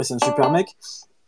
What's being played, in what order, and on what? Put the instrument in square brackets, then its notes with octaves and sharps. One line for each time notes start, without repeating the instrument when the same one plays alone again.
[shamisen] D4
D4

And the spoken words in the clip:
et c'est un super mec.